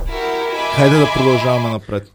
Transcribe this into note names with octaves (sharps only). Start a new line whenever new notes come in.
E4 F#4 G4 A#4
D#5 E5 G#5 B5 C6 D6